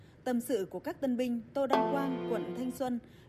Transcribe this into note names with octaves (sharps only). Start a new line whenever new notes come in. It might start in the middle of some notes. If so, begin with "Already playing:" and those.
F3 A3 B3 F4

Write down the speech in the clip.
Tâm sự của các tân binh Tô Đăng Quang, quận Thanh Xuân,